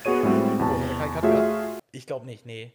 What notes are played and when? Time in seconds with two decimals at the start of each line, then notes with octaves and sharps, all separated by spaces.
0.05 B3 F#4 G#4 C#5 D#7
0.23 A2 G3 G#3 C4 F#4
0.59 E2 C3 A5
1.23 A3 F4 F#4 G#4 C#5 E5